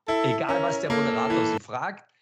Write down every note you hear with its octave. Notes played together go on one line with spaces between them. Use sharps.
E4 A4
C#4 A#4
A#3 A4
E3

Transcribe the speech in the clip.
egal was der Moderator Sie fragt.